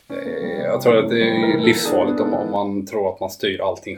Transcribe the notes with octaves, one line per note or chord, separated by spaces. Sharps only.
C#4
A#3
G3
C3 D5
C3
E3 C#5
A3
G3 C5
E3
A#4
E3
A4
A#3
D4 G#4
B3
B3 A4
E3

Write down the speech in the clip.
Eh, jag tror att det är livsfarligt om, om man tror att man styr allting